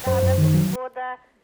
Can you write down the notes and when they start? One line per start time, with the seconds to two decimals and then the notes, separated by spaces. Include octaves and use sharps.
0.07 F#2 C5
0.23 F#2
0.38 D#3
0.54 F#3